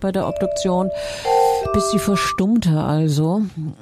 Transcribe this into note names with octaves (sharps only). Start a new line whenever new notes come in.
D5 E5
A#4 C5 F#5 G5 A5
G4 E5 D6
D6